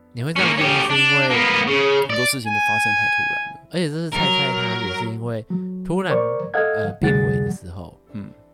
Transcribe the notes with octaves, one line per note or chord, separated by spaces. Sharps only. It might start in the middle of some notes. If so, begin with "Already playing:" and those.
A#3 C#4
C#4 G4
D4
A#3 B3
C#3
D5
G#5
F#3 A#4
F#3
A#4 C5 D5 C#6
A4 D#5 F5 F#5 G#6
D2 C3 G3 G#4 F#5 A6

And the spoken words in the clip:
你会这样建议，是因为很多事情都发生太突然了，而且这是菜菜他也是因为突然呃病危的时候，嗯，